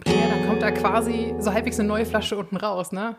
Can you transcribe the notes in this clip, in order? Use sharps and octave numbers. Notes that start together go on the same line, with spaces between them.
E2 F#3 G#4 A4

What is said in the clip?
bringe, dann kommt da quasi so halbwegs eine neue Flasche unten raus, ne?